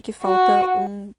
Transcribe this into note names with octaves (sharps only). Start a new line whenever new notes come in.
F#4